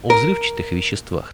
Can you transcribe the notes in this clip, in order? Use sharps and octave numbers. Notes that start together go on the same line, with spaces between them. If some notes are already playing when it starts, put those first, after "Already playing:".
A#4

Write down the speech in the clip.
о взрывчатых веществах,